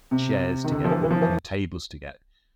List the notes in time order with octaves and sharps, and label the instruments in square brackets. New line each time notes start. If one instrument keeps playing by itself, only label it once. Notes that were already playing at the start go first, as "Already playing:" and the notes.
[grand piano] C3
D#3
D3
F3
E3
E3
F3
E3